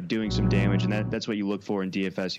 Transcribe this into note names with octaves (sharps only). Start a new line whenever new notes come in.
A#1 F#3